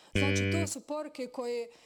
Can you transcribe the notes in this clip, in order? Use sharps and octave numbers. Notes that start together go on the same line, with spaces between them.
G2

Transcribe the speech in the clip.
Znači, to su poruke koje,